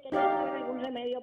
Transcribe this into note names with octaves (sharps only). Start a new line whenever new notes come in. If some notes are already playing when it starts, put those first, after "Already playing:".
D#4 G4 D5 F5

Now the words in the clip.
quería saber algún remedio